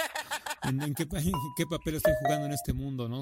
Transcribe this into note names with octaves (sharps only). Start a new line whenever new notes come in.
B5
D#5
F5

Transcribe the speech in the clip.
¿En, en, qué, en, qué, papel estoy jugando en este mundo, no?